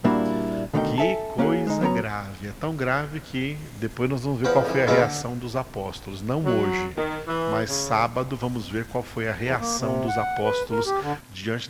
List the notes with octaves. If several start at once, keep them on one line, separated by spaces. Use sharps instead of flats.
A#2 G3 A#3 D4 E4 F#4
B2 D3 D#3 A3 D#4 G5
A4 A#4 E5 G#5 A5
A#3 C#4 F#4 G#4
G#3 D#4
F#3 B3 C#4 A#5
E2 F3 B4 F#5 G5
F2 E3
A#2 C#3 G#3 F4 B4 E5
D3
F#3
D#3
E3
C#3
E2
A#3
C3
F#5
B4
A#4
G4
D3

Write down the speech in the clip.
Que coisa grave. É tão grave que depois nós vamos ver qual foi a reação dos apóstolos. Não hoje, mas sábado vamos ver qual foi a reação dos apóstolos diante